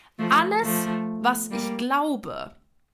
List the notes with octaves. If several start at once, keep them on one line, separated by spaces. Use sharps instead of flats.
F3 A3
F3 A3
G3 A#3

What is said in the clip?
Alles, was ich glaube,